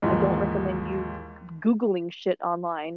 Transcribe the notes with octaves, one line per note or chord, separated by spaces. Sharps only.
D#2 G#2 E3 F3